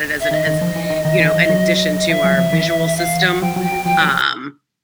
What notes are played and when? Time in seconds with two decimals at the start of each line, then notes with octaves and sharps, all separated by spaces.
0.20 E5
0.31 D#3 D#5
0.47 D#3
0.61 F3
0.76 E3
0.90 D#3
1.05 D#3
1.20 E3
1.35 F3
1.49 F#3
2.08 F3 E5
2.24 F#3
2.38 F3
2.53 E3
2.97 F5
3.19 F#5
3.42 F3 G5
3.56 F#3
3.64 G5
3.72 F#3
3.86 F3 G5
4.01 F#3